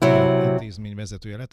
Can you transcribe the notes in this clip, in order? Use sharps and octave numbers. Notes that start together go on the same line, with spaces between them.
C3 F#3 E4